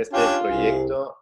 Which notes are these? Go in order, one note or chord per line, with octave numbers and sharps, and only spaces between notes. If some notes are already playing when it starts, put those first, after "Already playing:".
C#4 D4 F4 G4
C2 C3 G#4